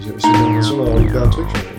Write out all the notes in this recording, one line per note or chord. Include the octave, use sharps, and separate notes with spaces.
A3 D#4 A#5
A2
G#1